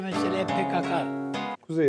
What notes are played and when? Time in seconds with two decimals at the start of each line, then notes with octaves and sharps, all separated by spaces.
0.11 G2 B2 A3 D4
0.48 F2 C#3 G#3 C#5
0.83 F#4 A#4 C#5 E5
1.34 G#3 B3 C#4 F4 C#5 D#5